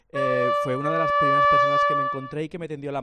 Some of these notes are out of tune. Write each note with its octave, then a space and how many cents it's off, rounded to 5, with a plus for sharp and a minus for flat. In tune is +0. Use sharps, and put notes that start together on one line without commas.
D5 -15
D5 -25